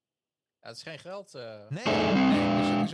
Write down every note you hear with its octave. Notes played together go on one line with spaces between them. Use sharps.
A3 D4 D#4 G#4 A4 E5
G3 C4
G#3 D4